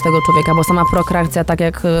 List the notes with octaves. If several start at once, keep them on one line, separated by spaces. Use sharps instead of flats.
C6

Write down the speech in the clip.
tego człowieka, bo sama prokreacja, tak jak